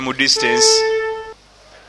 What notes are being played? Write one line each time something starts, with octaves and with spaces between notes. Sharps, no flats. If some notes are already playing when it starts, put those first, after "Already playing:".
A4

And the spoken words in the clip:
mu distance